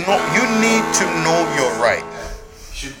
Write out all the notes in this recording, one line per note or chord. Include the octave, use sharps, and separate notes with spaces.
E2 A3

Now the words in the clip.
know. You need to know your right. Should